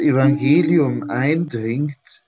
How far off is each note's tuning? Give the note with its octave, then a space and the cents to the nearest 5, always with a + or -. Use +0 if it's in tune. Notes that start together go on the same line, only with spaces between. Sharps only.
D4 -10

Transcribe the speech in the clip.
Evangelium eindringt,